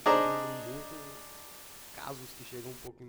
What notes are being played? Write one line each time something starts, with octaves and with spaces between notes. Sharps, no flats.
D4 D#4 G#4 C5 D5 A#5